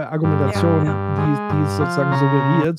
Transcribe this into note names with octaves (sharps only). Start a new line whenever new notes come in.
G2
G2
G2
G#3
G2
F3
C#3 A#5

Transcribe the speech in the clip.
Argumentation, ja, ja. Die, die es sozusagen suggeriert.